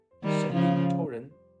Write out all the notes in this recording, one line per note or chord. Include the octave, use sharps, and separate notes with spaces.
D#3 G3
C#3 F3